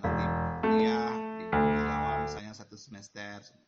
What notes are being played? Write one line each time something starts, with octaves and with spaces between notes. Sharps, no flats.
E1
A3
D2